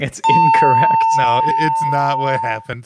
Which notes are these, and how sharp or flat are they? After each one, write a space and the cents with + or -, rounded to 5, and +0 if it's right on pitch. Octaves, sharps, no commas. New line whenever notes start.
A5 +40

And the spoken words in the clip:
It's incorrect. No, it's not what happened.